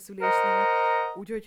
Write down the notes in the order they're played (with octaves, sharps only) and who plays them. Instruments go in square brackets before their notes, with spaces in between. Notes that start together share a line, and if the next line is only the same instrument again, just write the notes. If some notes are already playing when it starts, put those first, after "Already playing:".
[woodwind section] A#4 C5 D#5 F#5 A#5